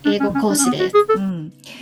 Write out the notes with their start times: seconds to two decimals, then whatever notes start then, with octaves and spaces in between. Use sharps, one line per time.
0.05 D4
0.20 C#4
0.35 C#4
0.50 D4
0.59 C#4
0.65 B3
0.80 F#4
0.95 G#4
1.09 A4